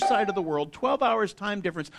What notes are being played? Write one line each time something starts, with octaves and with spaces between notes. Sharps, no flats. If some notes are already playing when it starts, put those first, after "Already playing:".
G5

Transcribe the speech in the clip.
side of the world, 12 hours time difference.